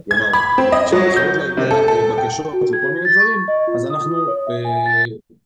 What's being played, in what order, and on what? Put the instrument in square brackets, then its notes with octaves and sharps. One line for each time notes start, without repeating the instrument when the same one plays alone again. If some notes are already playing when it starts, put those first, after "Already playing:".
[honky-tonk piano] G#6
B5
C4
D#5
F#3
G6
C3
A4
A4
G5
[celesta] F#4
G#6
A6
C#6
D#5
F4
D#6
D#6
C#5
E5
G#5
A6